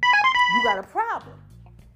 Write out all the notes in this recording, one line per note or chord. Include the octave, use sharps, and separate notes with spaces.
B5
G#5
C6
B5